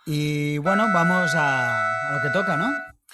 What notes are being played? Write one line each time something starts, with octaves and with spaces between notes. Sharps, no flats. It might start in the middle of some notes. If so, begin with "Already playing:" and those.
E5 F#5 E6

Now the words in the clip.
Y bueno, vamos a, a, lo que toca, ¿no?